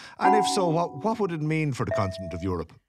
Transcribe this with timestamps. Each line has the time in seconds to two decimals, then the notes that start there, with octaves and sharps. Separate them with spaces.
0.24 C#4 D#4 F#4 F#5 B5
1.91 E5